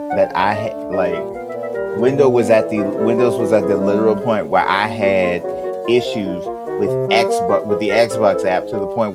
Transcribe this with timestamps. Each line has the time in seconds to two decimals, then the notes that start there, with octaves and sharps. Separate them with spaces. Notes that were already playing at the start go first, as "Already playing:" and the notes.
Already playing: D4
0.10 F3 F#5
0.23 G5
0.31 C#3
0.37 D#5
0.51 A3 D#5
0.72 D4
0.92 G3 D#5
1.12 A#2 E5
1.33 B3 F5
1.47 E5
1.54 A#2
1.61 E5
1.74 G3 A#4
1.94 A#2
2.15 B3
2.36 A#2
2.56 E3 A4
2.77 C3 G4
2.97 G3 A4
3.18 C3 F4
3.38 E3 F#4
3.59 C3 G#4
3.80 G3
4.00 C3
4.20 C#3 G#4
4.41 E2
4.61 F#3 A4
4.82 A#3
5.03 C#3 F#4
5.23 E2 F4
5.44 F#3 F#4
5.64 A#3 F#4
5.84 D#3 F4
5.98 F4
6.05 C3
6.12 F4
6.25 G3 E4
6.46 A#3 F4
6.67 D#3 F#4
6.87 C3
7.08 G3
7.28 A#3
7.49 E3 G4
7.69 G#2 G#4
7.90 G3 A#4
8.11 C4 A4
8.31 E3 A4
8.52 G#2
8.72 G3 G#4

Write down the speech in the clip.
that I had, like, Windows was at the Windows was at the literal point where I had issues with Xbox with the Xbox app to the point